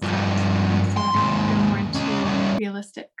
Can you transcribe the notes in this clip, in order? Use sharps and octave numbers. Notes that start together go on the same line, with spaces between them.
G2 F3
C6
D#2 G#2
C#4 D#5
G3 C#4